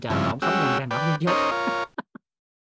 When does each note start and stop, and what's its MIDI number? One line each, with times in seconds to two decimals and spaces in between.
0.10 0.31 43
0.10 0.31 49
0.10 0.31 53
0.10 0.31 60
0.10 0.31 64
0.42 0.78 56
0.42 0.78 61
0.42 0.78 66
0.42 0.78 79
0.42 0.78 88
0.91 1.16 71
0.91 1.16 74
0.91 1.16 79
1.27 1.51 61
1.27 1.51 63
1.27 1.51 70
1.27 1.51 72
1.27 1.51 73
1.27 1.51 75
1.51 1.84 65
1.51 1.84 70
1.51 1.84 73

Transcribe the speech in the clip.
trời mà ông sống nhăn răng ông không chết.